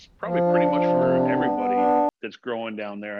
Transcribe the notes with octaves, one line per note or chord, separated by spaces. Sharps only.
F3
D4
F3
C3
D4
B3
B3
D4